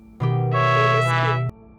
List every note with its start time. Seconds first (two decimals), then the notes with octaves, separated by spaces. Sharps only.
0.20 B2 D#3 G4
0.54 C#5 E5
1.08 E3